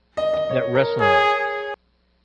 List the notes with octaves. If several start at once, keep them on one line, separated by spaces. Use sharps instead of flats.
D#5
D#5
C#5
A#4
G#4 C#5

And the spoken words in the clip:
that wrestling match.